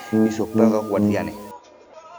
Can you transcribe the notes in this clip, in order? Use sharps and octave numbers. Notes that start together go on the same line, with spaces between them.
A2
A2
G#2